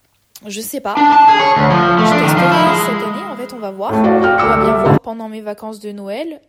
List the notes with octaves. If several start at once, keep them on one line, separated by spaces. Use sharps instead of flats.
D4
A5
G#4
C#5
D2
F3
A3
D4
D#3
F3
E4
G#3
A2 A3
F#4 D5 F5 F#5
F#4 G5 F6
D2 D6 E6 C#7
G3 E5
D#1 G#1 D3 D#4 F4